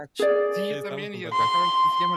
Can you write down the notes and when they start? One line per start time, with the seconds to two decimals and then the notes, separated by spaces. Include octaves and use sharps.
0.19 G#4 D5
1.33 C6